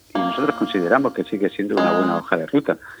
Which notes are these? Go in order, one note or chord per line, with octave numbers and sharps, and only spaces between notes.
A#3
G#3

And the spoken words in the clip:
Y nosotros consideramos que sigue siendo una buena hoja de ruta,